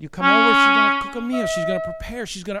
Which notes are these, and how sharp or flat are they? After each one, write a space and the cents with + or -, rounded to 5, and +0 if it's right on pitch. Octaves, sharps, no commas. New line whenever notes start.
C#4 +5
E5 -40